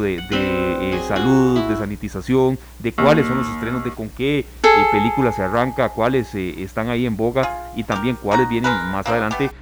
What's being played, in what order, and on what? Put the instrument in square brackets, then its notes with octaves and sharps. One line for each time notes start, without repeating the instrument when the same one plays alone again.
[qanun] F#5
G3 C4 B4
F#3 G#4
F4 F#4
E4
[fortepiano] D#2
[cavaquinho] G#4 A4
[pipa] F4 G#4
G4 A#4
D#4 F#4 A#5
G#3 A#4 B4
A#3 C4 D4 C5
A3 B3 G4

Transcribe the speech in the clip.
de, eh, salud, de sanitización, de cuáles son los estrenos, de con qué eh, película se arranca, cuáles están ahí en boga y también cuáles vienen más adelante.